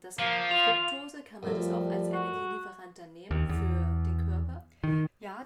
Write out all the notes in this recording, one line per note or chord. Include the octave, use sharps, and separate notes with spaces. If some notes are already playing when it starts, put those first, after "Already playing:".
F3 A#3 F5
F4 F7
F#2 F3 G3 A3
F#4
D#2
E2
D#3